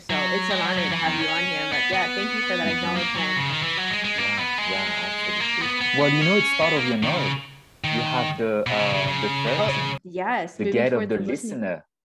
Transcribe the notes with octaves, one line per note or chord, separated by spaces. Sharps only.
F#3
G#3
F#3
F#3
E3
D#3
C#4
B3
B3
A#3
F#3
C#3
D#3
E3
F#3
G#3
G#3
A#3
B3
G#3
A#3
B3
B3
B3
C#4
B3
A#3
D#3
C#3
D#3
B2
C#3
C#3
C#3
C#3
C#3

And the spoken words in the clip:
So it's an honor to have mm-hmm. you on here but yeah thank you for that mm-hmm. acknowledgement. Yeah yeah absolutely. Well you know it's part of your node. You have the uh the 13 oh, yes the gate of the listener.